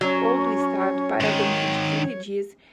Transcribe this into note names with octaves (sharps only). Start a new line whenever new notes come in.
F#3 C#4 C#5
G#2 D#3 C#5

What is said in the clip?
ou do Estado para, dentro de 15 dias,